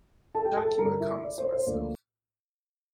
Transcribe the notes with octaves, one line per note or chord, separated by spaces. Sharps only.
A4 A5
G4 G5
A4 A5
A4 A5
G2 D3 G3 D4 A#4 A#5
E4 E5
D5
C5
C5
D2 D3 F3 A#3 D4 D5